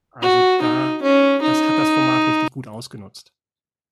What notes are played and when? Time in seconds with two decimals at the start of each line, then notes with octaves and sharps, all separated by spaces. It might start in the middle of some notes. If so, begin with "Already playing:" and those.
0.22 F#4
0.62 D#4
1.02 C#4
1.42 D#4